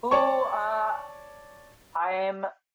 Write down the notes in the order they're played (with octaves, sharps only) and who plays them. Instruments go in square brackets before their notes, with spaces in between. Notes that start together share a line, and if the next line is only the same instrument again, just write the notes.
[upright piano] C#5 D5 A5 C#6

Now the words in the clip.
Who uh, I am